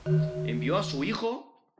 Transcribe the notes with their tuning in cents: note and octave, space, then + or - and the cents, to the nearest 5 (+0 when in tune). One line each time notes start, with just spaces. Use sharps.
D#3 +0 F#4 +0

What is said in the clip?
Envió a su Hijo